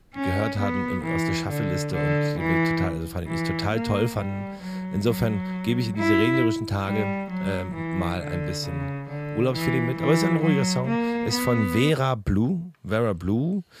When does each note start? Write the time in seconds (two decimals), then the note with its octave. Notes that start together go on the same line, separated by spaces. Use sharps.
0.15 C#4
0.58 B3
1.03 E3
1.48 D3
1.92 D3
2.38 E3
3.27 E3
3.72 A#3
4.17 G3
4.61 F#3
5.06 F#3
5.96 E4
6.85 G3
7.30 F#3
7.74 E3
8.19 D3
8.64 C#3
9.09 D3
9.53 E3
9.98 E3
10.43 F#3
10.88 A#3
11.32 B3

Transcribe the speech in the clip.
gehört hatten im, aus der Schaffeliste und den wir total, also fand ich total toll fanden. Insofern gebe ich in diese regnerischen Tage ähm, mal ein bisschen Urlaubsfeeling mit, aber es ist ein ruhiger Song. Ist von Vera Blue, Vera Blue